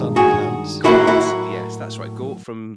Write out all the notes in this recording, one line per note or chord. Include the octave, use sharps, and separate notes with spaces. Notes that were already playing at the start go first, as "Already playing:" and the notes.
Already playing: G2 D#3 G#3
F#4 G#4
A2 F#3 A#3 E4 F#4
E4 F#4